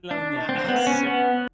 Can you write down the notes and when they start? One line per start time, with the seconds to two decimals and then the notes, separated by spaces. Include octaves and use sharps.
0.11 D4
0.49 C4
0.68 B3
0.87 C#4
1.07 B3